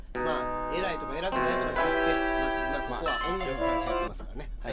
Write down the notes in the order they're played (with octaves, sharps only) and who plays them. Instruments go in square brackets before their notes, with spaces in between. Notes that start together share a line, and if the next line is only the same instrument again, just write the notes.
[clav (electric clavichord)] B2 [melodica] G#3 D#4
[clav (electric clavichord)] B2 C4 [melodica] G#3 A3 C5
[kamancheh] E4 G4 [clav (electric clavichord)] B4 E5 G#5 [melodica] C#5
[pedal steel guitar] D5 E6
F#5 C6
C#5 F5
[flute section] E4 C5 D5
[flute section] F4 C5 [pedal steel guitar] F#5 D6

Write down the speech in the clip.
まあ偉いとか偉くないとかじゃなくてまず今ここは音楽の話やってますからね、はい。